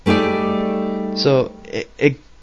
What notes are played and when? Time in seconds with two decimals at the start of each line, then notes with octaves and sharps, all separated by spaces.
0.06 G3 A3 D#4 G#4 D5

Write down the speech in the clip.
so it, it